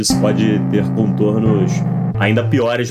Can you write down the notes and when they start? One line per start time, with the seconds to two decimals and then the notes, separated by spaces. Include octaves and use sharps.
0.10 C3 F#3 C4
1.46 B2 D#3 F3 G3
2.14 A2